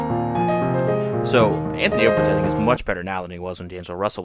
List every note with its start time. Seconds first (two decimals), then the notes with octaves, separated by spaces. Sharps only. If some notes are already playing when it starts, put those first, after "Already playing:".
Already playing: D#2 A#3 C4 A#5
0.10 A#2
0.35 F3 G#5
0.48 D#5
0.62 C3
0.74 C5
0.87 G#3 D#5
1.13 A#2
1.40 D#2
1.66 D#2
1.91 G#3 D#5
1.99 C5
2.06 D#5
2.17 D#2 C5
2.44 D#2